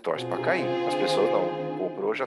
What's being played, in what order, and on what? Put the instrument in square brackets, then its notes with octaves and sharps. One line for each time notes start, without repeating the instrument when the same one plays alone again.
[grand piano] B2 [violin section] C4 F4 G#4 C5
[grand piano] C3
C#3
D3
D#3
D3
D#3
D3
D#3
D3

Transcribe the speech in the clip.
torce para cair. As pessoas não. Comprou, já